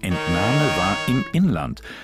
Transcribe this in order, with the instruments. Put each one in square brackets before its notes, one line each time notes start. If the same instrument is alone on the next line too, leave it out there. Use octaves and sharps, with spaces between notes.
[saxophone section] D#3 [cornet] C#5